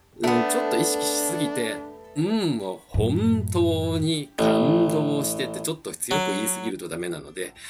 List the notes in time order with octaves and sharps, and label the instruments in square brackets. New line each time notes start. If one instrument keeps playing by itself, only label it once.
[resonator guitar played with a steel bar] A3 B3 [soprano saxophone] D4
[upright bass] F#2 A2
[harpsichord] A1
F#3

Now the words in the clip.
うん、ちょっと意識しすぎて、うん、もう本当に感動してってちょっと強く言いすぎるとダメなので、